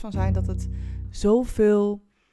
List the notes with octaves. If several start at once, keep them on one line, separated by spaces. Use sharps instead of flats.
B1 F#2